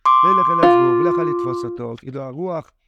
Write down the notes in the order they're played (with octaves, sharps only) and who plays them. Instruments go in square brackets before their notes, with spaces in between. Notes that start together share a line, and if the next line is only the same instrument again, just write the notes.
[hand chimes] C6 D6
[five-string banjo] F4